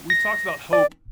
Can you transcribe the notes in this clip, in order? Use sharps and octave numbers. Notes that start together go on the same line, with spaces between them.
A#6
D5